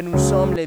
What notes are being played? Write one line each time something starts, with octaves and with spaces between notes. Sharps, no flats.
C#2 C#3 F#3